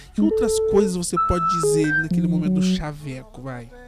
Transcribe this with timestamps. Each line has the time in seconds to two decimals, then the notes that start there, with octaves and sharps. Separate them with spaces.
0.18 G#3
0.31 A4
1.17 E6
1.63 G#4
1.84 G6
2.11 F3
2.45 F#3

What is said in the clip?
Que outras coisas você pode dizer naquele momento do chaveco, vai?